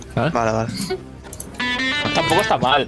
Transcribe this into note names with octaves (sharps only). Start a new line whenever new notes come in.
B3
C4
D4
D4
E4
A3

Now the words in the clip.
¿Ah? Vale, vale. Pues Tampoco está mal.